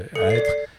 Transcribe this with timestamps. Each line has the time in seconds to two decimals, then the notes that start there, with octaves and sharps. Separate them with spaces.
0.15 A4 C#7
0.30 C7
0.35 D5
0.45 C7